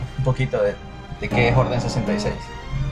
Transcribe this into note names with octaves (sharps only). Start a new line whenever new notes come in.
A#2 F3 G#3 C#4 D4 F#4
D3 G#3